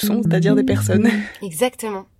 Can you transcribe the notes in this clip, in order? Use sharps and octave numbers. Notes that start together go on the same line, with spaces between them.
G#3
E3
C4
G#2
G#3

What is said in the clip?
sont, c'est-à-dire des personnes. Exactement.